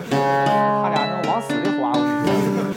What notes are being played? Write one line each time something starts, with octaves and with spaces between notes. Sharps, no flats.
C#3
G#3
E5
A#4
D4
D4
D4
G3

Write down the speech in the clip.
他俩能往死里花。我跟你说，